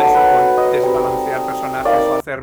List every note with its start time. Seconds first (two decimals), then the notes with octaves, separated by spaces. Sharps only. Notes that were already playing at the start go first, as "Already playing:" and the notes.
Already playing: F#3 B3 D#4 A4
0.15 B4
0.58 D#5
0.83 G3 C4 D#4
1.85 A#3 D#4 D5